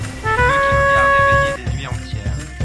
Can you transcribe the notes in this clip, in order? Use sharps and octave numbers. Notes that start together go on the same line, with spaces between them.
A4
B4
C#5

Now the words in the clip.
Du feu qui nous garde éveillés des nuits entières.